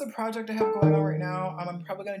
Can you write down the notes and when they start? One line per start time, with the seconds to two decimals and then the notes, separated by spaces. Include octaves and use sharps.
0.61 A4
0.82 D#3